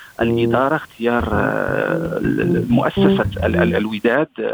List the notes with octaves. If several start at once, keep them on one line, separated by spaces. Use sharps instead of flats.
E2 A#2
E2
F2 C3
C#3
E3
E3
C#3
C3 F3
A#2
C3
C3 G3
C3
G#2
G2
F2
F3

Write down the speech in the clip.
الإدارة اختيار مؤسسة الوداد.